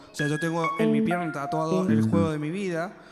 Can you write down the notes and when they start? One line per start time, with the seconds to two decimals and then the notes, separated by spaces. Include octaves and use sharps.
0.19 G#6
0.64 C#6
0.79 A3
1.11 F5
1.72 F#3
1.89 A2
2.13 G2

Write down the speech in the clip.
O sea, yo tengo en mi pierna tatuado el juego de mi vida.